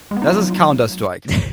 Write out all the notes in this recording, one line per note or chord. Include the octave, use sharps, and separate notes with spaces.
G#3
B3
D#4
F4
F#3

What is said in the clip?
das ist Counter-Strike.